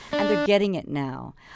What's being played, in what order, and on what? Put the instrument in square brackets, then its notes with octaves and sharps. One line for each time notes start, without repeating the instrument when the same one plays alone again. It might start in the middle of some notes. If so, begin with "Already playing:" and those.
[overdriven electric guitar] D4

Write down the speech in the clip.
and they're getting it now.